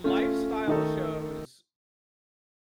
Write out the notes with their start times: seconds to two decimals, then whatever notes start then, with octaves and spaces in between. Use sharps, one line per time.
0.04 A3 C#4 F4
0.67 D#3 A3 D#4 A4